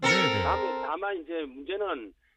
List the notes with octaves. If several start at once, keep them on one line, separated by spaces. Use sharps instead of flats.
C4 A4 A#4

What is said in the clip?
네, 네. 다음에 다만 이제 문제는